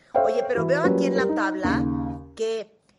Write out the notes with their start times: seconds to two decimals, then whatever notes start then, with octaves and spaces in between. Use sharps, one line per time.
0.14 A4 C5 C#5 E5 F5 G5
0.55 E3 E4 F#4
0.84 F#3 G3 A#3 C#4 F4 B4
1.16 G3 A#4
1.29 D#4
1.64 D#2 C#3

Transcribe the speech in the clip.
Oye, pero veo aquí en la tabla que